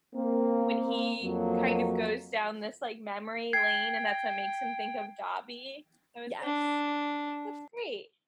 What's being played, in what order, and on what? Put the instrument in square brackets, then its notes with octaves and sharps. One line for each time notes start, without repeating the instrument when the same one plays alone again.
[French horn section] A#3 C4
F2 F#3 A#3
[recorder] G5 [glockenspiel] G#6 C7
[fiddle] D4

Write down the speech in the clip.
when he kind of goes down this like memory lane, and that's what makes him think of Dobby. Was like, Yes. that's great.